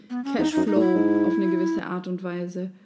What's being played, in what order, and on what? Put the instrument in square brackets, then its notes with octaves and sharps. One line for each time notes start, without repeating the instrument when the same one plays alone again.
[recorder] B3
C#4
[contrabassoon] E2 [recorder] D#4
[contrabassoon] F#2 [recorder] D#4
[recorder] D#4
[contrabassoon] A2
[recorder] E4
[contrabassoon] G#2